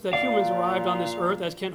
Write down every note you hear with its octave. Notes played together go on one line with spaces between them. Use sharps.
A#2 D5 F5